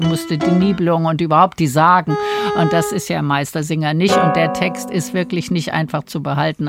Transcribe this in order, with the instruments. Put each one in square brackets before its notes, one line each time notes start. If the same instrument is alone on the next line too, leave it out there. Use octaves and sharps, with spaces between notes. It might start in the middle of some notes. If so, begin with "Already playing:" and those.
[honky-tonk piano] E4 F#7
C#4 E4 F4
D2
[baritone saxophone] G#4
[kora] G3 B3 C4 C#5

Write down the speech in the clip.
musste die Nibelung und überhaupt die Sagen. Und das ist ja Meistersinger nicht. Und der Text ist wirklich nicht einfach zu behalten.